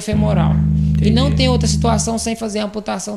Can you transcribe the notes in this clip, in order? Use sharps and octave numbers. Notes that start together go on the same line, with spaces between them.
D#2 G#3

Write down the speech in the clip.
femoral. Entendi. E não tem outra situação sem fazer a amputação